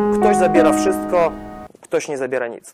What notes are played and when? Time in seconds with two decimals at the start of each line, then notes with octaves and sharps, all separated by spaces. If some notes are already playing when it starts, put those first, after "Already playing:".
Already playing: G#3
0.22 F#4
0.55 D#4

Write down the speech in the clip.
Ktoś zabiera wszystko, ktoś nie zabiera nic.